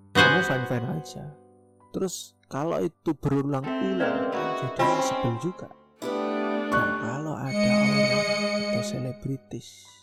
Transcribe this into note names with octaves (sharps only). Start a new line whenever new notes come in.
B3 F#4 C5 F#5 G#5
C4 A4 E5
G#3 A#3 C#4 B4 D5 E5
B3 D#4 E4 F#4
C4 C#4 F4 D#5 B5
A3 B3 D4 E4 G4 B4
G3 C#4 D#4 C#6 F#6
G#3 D#5 C#7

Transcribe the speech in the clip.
kamu fine fine aja terus kalau itu berulang-ulang kan jadinya sebel juga nah kalau ada orang atau selebritis